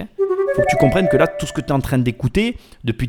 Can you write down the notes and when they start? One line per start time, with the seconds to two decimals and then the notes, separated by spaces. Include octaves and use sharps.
0.19 G4
0.29 F#4
0.37 G4
0.47 C#5
0.57 D5
0.66 F#5
0.76 E5
1.04 D5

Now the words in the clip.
Hein. faut que tu comprennes que là, tout ce que tu es en train d'écouter depuis